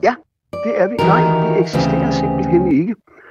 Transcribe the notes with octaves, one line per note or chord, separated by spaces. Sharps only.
D5
D#3 E3 D#4 F#4 G4 A#4
D2 C#3 E3 C4 G4 G#4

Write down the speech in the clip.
Ja. Det er vi. Nej, det eksisterer simpelthen ikke.